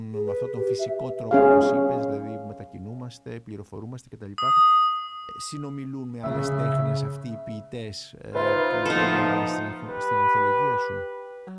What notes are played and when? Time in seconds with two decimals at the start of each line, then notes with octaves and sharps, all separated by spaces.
0.13 G#4
0.26 B4
0.56 G4
0.79 E5
1.31 C#4 G#4 F5
4.38 D#6
6.23 C#3 E5
8.35 D#4 F4 B4 C5 E5
8.85 A#2 F3 B3 D#4 A4
9.88 G4 B4